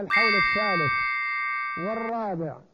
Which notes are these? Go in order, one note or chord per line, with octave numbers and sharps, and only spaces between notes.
D6 G6 A#6 C7 C#7